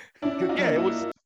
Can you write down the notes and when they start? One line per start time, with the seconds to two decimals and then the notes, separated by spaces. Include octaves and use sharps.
0.22 C#4 D4 E4
0.42 F#4
0.49 D#4 F4
0.63 A#3
0.76 E4 F#4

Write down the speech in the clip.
good yeah, it was